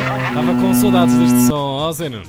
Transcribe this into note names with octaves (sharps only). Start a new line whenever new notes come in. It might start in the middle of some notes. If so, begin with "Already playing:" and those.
Already playing: C3
B2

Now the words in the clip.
Estava com saudades deste som, ó Zé Nuno.